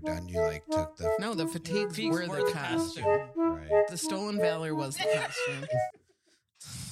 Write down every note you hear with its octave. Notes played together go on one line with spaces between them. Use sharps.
D#4
A4 E5
D#4
A4 E5
E4
G#4 B4
E4
G#4 B4
E4
G#4 D#5 A5
E4
G#4 D#5 A5
D#4
A4 D#5
D#4
A4 D#5
B4
D#5 F#5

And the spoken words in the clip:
done, you like took the. no, the fatigues Peaks were, the, costume. costume. Right. The stolen valor was the costume.